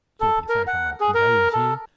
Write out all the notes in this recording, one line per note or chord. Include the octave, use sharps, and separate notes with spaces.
A4
A#4
F#5
G#4
A#4
A4